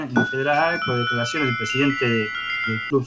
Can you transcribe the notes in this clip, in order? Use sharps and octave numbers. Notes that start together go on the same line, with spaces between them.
F#6
D7
E6
F#6
C7
F7
B6
F6
C7
F6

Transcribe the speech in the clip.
en Federal con declaraciones del presidente de- del Club